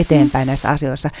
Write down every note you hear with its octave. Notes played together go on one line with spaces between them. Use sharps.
D4